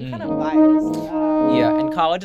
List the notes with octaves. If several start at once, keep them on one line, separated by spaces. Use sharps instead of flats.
G#2 D#3 A#3 C#4 D#4
D#4
G#2 E3 A#3 D#4
D#4
C#3 G#3 B3